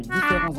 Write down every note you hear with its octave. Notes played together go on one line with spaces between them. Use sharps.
F#4
D4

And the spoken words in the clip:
différents